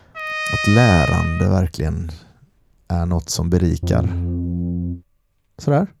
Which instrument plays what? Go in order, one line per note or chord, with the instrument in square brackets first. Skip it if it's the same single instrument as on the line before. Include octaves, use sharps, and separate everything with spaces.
[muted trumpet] D#5
[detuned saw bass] F2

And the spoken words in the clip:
att lärande verkligen är något som berikar. Sådär.